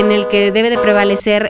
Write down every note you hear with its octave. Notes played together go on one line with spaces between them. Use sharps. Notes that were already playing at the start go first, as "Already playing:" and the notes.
Already playing: G#3 B3
G#3 B3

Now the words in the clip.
en el que debe de prevalecer